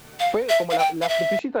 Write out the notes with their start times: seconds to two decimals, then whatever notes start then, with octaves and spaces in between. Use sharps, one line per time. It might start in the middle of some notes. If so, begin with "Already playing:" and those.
0.20 F5
0.49 E5
0.71 F5
0.79 G5
1.02 F5
1.09 E5